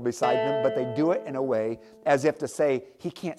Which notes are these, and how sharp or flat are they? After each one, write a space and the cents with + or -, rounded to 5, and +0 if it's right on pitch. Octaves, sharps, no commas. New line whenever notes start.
A3 +0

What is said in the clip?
beside them, but they do it in a way as if to say, he can't